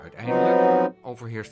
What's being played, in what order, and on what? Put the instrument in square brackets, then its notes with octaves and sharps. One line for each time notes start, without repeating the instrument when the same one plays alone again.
[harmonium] F3 F#3 B3 C4 D#4